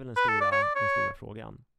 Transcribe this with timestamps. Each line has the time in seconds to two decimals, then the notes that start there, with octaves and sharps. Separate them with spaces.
0.17 B4
0.28 A4
0.41 D5
0.52 C#5
0.63 D5
0.75 C#5